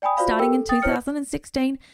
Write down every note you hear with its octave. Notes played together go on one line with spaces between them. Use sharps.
D5 G5 G#5 B5 D#6
F4 F#4 C5 D5 F5 B5
G4 A4 A#4 G5 E6
A4
G5 D#6 A6
E4 C5 C#5 F6 C#7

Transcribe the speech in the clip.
Starting in 2016,